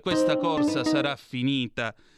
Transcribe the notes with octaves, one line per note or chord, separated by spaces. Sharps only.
C4 D#4
D4
D4
B3 D#4
D#4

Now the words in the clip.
questa corsa sarà finita,